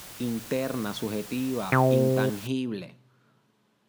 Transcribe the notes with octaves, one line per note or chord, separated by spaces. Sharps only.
C3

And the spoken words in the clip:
interna, subjetiva, intangible,